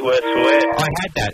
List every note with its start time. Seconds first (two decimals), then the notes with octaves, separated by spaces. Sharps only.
0.23 E4 A#4 D5